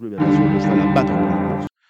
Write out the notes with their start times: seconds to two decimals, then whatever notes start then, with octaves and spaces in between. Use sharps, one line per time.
0.18 D#2 D3 G3
0.64 D#2 D3 G3
1.09 G1 F2 D3 G3